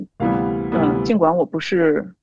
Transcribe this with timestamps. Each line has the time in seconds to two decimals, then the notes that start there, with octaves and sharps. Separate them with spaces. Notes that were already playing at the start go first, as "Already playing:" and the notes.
0.20 D2 C3 E3 G3 B3 F5
0.72 D2 C3 E3 G3 B3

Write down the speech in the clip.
嗯，尽管我不是